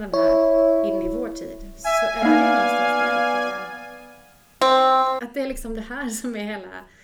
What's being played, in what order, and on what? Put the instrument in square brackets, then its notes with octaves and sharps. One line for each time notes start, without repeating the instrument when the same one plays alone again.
[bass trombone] E4 [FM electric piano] C#5
[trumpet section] E5 [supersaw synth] G#5
[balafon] A#3 D#4 [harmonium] B3 D5 [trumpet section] F5
[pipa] C4